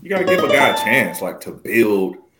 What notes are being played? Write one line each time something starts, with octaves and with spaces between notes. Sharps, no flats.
F#4
C#5
D#5
D5
A5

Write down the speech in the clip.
You got to give a guy a chance, like to build,